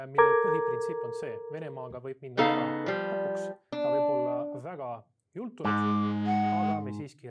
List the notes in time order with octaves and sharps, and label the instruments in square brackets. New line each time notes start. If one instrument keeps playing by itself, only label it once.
[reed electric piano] A4 A#4 A#5 D6 G#6
[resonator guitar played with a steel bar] C#3 B3 D#4 A4 F5
F3 G3
D4
[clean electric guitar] G#2 [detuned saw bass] G#3 [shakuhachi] D6
[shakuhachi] F#5